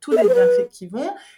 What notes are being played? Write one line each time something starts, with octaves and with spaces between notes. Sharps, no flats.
A4
E5
G#4
C5
B4